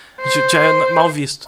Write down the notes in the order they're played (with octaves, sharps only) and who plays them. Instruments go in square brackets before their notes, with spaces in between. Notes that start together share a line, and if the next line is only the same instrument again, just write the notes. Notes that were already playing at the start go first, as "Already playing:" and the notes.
[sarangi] C5